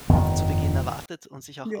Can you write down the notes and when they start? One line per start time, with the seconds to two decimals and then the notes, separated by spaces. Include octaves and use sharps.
0.10 F1 G2 D#3 B3